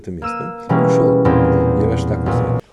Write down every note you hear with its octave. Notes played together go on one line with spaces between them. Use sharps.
A#3 E6 D#7
B2 E3 G3 G#3 A#3 C#4
E2 A#2 A#3 C4
B1 A#2